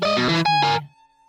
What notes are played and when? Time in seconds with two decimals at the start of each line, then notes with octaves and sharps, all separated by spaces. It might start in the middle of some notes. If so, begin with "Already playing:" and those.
0.03 D5 D#5
0.17 B2
0.29 E3
0.46 G#5
0.63 A#4 G#5